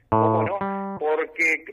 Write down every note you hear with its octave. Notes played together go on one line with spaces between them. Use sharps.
A2
G3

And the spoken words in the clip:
¿Cómo no? Porque